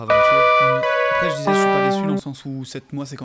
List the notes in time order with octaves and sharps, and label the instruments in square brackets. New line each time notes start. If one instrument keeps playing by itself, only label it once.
[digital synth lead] B4 [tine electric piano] D#5 [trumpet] D6
[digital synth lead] B4 [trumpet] C#5
[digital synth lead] G3 [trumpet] G4